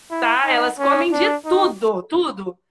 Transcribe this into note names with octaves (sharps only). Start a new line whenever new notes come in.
E4
D#4
C#4
D4
D#4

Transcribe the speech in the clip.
tá? Elas comem de tudo, tudo.